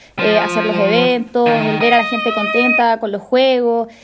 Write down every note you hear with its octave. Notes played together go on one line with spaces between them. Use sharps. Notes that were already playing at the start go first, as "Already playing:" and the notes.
F3
D#3
D#5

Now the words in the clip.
eh, hacer los eventos, el ver a la gente contenta con los juegos